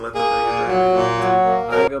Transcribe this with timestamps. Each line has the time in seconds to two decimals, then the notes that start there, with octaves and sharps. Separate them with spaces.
0.14 A#3 G#4
0.40 A#2
0.66 F#3
0.92 A#2
1.18 F#3
1.44 A#3
1.70 F#3 A#4